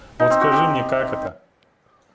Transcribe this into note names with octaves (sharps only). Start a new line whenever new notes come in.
D#4
C4
F#4
G4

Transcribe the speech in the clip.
Вот скажи мне, как это?